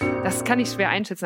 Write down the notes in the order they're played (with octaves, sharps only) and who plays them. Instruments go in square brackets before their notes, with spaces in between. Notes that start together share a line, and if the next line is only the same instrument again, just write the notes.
[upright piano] A#1 C4 C#7 [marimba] D4 F#4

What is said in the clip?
Das kann ich schwer einschätzen.